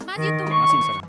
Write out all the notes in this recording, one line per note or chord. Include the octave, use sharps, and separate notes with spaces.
D#3
C#6